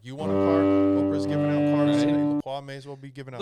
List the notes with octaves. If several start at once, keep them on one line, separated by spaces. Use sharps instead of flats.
G2
D3